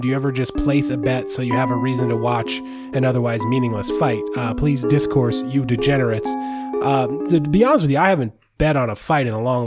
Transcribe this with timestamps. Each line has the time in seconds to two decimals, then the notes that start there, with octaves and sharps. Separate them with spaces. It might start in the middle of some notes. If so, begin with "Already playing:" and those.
Already playing: D6
0.08 G4
0.55 D4
1.03 G4
1.51 C4 B5
1.98 F4 G#4
2.45 C4
2.93 F4 G#4
3.40 B3 B5
3.88 D#4 G#4
4.36 B3
4.83 D#4 G#4
5.30 C4
5.78 F4 G#4
6.25 C4 G#5
6.73 F4 G#4
7.20 D4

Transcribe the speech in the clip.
Do you ever just place a bet so you have a reason to watch an otherwise meaningless fight? Uh, please discourse, you degenerates. To, to be honest with you, I haven't bet on a fight in a long,